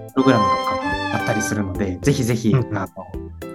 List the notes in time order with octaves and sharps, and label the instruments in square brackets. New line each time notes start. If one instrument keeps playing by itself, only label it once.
[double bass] C4 [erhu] C6
[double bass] D4 [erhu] A5
[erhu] G5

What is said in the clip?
ログラムとかもあったりするのでぜひぜひ、うん、あの